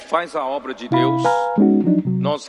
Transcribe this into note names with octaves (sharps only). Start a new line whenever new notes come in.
C3 E4 F5 B5
B4 F5 G#5 A#5 F6
G#3 B3 C#4 D#4 F#4
F3 F#3 D4 D#4
C3 F#3